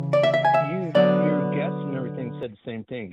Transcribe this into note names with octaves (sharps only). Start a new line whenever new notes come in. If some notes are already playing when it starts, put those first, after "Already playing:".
Already playing: C#3 E3
D5
E5
E5
G#5
E5
D3 F#3 B3 D4 D5